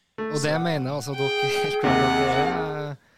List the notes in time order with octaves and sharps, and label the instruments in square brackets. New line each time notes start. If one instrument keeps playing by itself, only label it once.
[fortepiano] A3
F#5
[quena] G#4 [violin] G5
[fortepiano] D#2 C3 [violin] F#5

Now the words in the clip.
Og det Så, mener altså dere helt klart at det er?